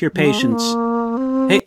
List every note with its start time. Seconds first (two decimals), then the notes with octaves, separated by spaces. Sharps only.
0.14 F#3
0.26 G#3
0.39 C4
0.52 A#3
1.17 C4